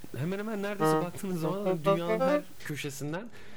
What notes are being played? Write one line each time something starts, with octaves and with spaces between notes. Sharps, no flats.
D#3
D#3
F#3
G3
A3
C4
D4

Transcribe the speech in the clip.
hemen hemen neredeyse baktığınız zaman hani dünyanın her köşesinden